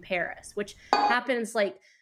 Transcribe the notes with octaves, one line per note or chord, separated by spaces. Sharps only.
G#4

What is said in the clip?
Paris, which happens like